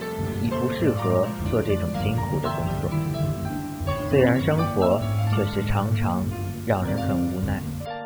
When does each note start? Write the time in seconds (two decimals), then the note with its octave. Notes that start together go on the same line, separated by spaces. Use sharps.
0.19 G2 D3 A#3
0.71 A#3
0.79 G#2 G#3
1.39 F2 D3 G#3
1.95 F3
2.00 G2 D3 G3
2.15 F3
2.30 D3
2.60 G2 D3 D#3
2.75 F3
2.90 D#3
3.06 D3
3.20 G2 D3 D#3
3.36 A#3
3.50 D4
3.80 F2
3.85 D3
4.00 D4
4.11 C4
4.41 G2 D3 A#3
5.01 G#2
5.31 G#3
5.61 G#2
5.92 A#3
6.22 G2 D3
6.82 G2 D3 C4
7.42 F2 D3 C4
7.57 A#3